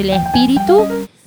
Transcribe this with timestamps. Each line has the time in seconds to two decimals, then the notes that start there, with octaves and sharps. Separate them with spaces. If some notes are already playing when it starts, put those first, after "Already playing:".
Already playing: D#2
0.12 F3 G5
0.26 G5
0.34 F3 G#5
0.56 G3 G5
0.68 F5
0.78 C#4 D#5
0.90 A#4